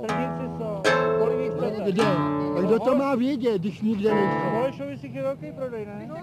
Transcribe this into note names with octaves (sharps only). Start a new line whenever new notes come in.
E2
E2 A4 C5 C#5
F#2 D3
D2 D3 E3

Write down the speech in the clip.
Tržníci jsou. Kolik jich No, chcete? kde? A kdo to má vědět, když nikde No, nejsou? Holešovi si je velký prodej, ne?